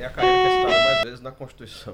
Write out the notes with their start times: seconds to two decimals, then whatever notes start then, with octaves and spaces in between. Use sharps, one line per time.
0.20 F#4
0.69 E5